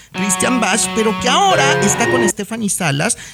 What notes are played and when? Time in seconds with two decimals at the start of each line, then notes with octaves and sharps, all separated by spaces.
0.16 F#3 F#4
0.84 F#3
1.51 C#3 F3 C5
1.80 E2 G2 F#4
1.99 A#2 A#5